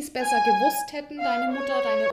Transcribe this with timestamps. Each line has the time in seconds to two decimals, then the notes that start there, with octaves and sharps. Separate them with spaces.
0.21 G#5
1.19 F5
1.51 C#5